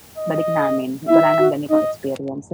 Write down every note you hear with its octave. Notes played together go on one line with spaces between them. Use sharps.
D#5
E4 E5
F#4
D#4 D#5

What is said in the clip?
balik namin, wala nang ganitong experience.